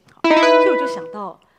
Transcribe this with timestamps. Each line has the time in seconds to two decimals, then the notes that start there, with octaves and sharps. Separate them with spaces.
0.24 E4
0.30 D#4
0.37 E4
0.43 B4